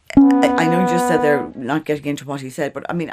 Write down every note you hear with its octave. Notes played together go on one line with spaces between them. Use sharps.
B3 C#4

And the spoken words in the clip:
I, know you just said they're not getting into what he said, but I mean,